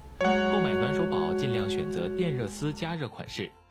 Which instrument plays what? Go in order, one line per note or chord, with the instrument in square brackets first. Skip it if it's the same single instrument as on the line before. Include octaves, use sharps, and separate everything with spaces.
[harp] F#3 G#3 [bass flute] F#4 [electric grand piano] C#5 F#5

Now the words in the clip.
购买暖手宝尽量选择电热丝加热款式，